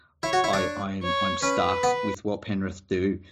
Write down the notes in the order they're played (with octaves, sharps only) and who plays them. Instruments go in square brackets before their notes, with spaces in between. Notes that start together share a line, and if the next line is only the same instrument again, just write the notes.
[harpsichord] E4 [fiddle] C#5
[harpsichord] F#4
E4
D4
[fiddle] C#5
[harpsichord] C#4 [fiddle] B4
[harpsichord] B3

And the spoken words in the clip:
I, I'm I'm stuck with what Penrith do.